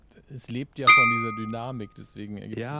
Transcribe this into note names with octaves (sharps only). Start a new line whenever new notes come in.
D#6 C7 D7